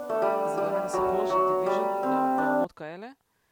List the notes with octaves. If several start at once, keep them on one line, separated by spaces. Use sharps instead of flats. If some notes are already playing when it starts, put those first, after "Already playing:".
Already playing: B3 D4
A3
G3
G3
F#3
F#3
G3
C4
D4